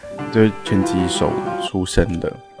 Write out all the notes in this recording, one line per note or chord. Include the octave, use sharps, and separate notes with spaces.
D3 D4
E3 E4
F3 F4
F#3 F#4
G3 G4
F#3 F#4
F3 F4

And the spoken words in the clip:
就是拳击手出身的。